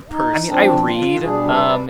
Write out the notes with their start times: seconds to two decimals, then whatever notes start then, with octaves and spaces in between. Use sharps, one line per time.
0.11 D#4
0.48 F3 C4 D4
0.86 F4
1.23 B2 G3 D4 G#4
1.48 B4
1.67 D5